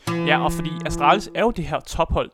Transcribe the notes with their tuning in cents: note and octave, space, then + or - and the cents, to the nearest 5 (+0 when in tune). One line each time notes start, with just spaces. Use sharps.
E3 +40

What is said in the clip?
Ja, og fordi Astralis er jo det her tophold.